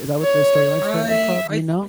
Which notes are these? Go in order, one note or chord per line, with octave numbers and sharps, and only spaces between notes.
C#5
E5